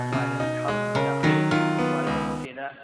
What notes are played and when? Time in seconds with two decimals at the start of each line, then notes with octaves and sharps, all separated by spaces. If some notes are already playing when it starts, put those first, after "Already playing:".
Already playing: B2
0.13 C#3
0.40 D#4
0.68 G#3
0.95 C#3 A#4
1.23 D#3 F#3
1.51 D#3 F4
1.78 B3
2.07 C#2